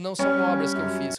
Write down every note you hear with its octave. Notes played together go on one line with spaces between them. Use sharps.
G3 C#4
G3
F#2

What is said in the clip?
não são obras que eu fiz,